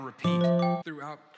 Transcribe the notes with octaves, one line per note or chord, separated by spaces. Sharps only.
F3 D6
C5 E5
G5 D6